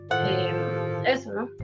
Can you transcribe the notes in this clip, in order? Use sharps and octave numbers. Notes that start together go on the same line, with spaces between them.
A2 D#3 F3 A4 F#5